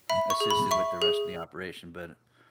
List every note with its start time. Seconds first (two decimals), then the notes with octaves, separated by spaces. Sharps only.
0.10 E5 B5
0.30 C#6
0.40 G#4
0.50 B5
0.71 E5 C#6
1.02 G#4